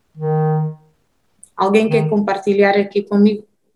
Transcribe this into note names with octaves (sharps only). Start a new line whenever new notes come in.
D#3
D#3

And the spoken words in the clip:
Alguém quer compartilhar aqui comigo?